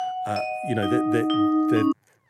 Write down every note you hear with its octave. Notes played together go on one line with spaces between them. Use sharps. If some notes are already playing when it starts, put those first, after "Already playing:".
Already playing: F#5
D#5
D#4
D#4
C#4